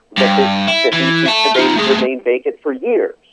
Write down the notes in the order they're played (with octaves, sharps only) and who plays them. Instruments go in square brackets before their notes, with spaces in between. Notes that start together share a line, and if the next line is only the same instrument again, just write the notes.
[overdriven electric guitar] G2
E4
E3
E5 A5
D#4 F4
A3 G#4